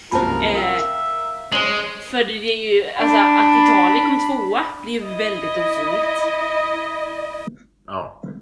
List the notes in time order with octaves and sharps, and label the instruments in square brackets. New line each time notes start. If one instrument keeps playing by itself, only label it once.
[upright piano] C2 F#2 A#2 [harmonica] F3 A#4 [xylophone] C5 A5 B5
[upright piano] A#4 F5 G5 [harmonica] E5
[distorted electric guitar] G#3 [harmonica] C#4 [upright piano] C5 C#5 C6 [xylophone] F#7 G7
[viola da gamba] D4 [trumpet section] B5
[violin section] E4 D#5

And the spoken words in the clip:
Eh, för det är ju, alltså att Italien kom tvåa blir ju väldigt osynligt. Ja.